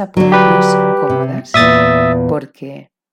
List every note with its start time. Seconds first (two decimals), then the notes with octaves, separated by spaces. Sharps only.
0.17 D3 F#3
0.32 G4 B4
1.10 C3
1.54 E2 A#2 E5 D#6 A6